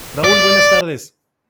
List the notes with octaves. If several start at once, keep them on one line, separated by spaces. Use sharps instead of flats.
D5